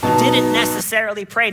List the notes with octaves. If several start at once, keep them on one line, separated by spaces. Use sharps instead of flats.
B2 F#3 B3 D#4 A5